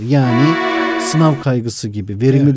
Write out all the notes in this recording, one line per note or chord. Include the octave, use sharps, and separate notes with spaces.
A#3 E4 F#4 D5 F#5